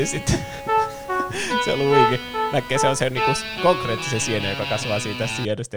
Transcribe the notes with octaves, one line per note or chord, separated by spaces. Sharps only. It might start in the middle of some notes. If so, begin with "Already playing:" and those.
Already playing: C#4
A4
F#4
B3 B4
A4
A4
A4
A3 A4
F#3 F#4
E3
E3
C#3
C#3
C#3
B2
A2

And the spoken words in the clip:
Ja sitten se luikin näkee, se on se niinku konkreettisen siene, joka kasvaa siitä sienestä,